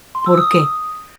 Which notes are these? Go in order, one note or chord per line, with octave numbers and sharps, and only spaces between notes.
C6
E6
D#6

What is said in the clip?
¿Por qué?